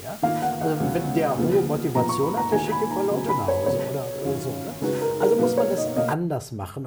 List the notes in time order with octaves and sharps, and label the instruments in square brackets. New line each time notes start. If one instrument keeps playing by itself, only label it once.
[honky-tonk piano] D#3 A#3 F4 [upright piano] F5
[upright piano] F#5
F#5
[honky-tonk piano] C#2 B2 F#3 C#4
D#2 C#3 F3 B3
[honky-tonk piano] A#2 F3 B3 [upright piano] A#5
[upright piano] C#6
B5
A#5
[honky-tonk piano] D#2 D#3 A#3 D#4 F#4 [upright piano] G#5
[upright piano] B5
A#5
[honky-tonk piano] C#3 F#3 B3 F#4
[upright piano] B5
C#5
[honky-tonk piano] C#3 F#3 B3 [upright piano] C#5
[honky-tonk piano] F#2 D#3 F#3 C#4 F4
[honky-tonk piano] C#3 G#3 D#4 F#4 [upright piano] B4
[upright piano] A#4
A#4
A#4
[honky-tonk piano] B2 F#3 A#3 D#4 [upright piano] B4
[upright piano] C#5
D#5
[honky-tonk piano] B2 A#3 [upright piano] D#5